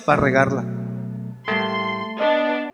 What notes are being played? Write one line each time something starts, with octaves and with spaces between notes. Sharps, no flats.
B2 F#3 A3
A2 G3 A3 A#3 A5 C6
B3 D4 D#5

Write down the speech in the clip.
Para regarla.